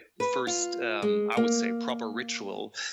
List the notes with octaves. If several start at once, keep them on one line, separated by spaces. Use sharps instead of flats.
B4
F4
G#3
A#3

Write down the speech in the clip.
first, um, I would say, proper ritual,